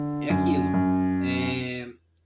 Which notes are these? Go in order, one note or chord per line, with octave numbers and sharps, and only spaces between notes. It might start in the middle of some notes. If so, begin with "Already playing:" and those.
Already playing: D3
F#2
F#2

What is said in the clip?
é aquilo. É,